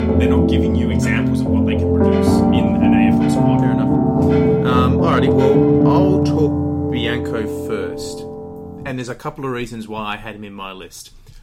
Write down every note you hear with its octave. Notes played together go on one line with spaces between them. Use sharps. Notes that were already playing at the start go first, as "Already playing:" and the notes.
Already playing: E1 A3
F2
E3
A3
C3
C3
F1
F2
G3
A#1
A#1
A#1
D2
C3
G3
D2
F2
F1
F1
F1
F2
D3
D3